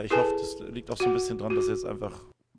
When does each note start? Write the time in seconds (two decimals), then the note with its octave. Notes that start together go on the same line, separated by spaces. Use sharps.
0.10 E4 G#4 A4 B4 G#5 A5
1.00 F#4 F#5
1.50 F#4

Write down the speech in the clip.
Äh, ich hoffe, das liegt auch so ein bisschen dran, dass jetzt einfach,